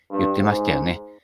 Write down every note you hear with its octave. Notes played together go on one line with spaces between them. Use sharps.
G2
G#2